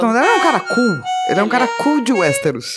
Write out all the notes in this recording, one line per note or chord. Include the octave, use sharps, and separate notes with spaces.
F#4 G5
F6
F#5
A#4
C#5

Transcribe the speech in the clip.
Dondarrion é um cara cool. Ele é um Ele cara é. cool de Westeros.